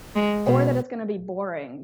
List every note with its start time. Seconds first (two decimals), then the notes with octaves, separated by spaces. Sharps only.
0.16 G#3
0.46 B2